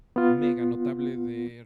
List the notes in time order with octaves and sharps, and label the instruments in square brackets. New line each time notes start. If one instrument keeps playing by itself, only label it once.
[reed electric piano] B3 F4